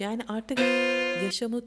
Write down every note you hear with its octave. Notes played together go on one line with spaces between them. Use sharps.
B3 F4 C5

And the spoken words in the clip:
Yani artık yaşamı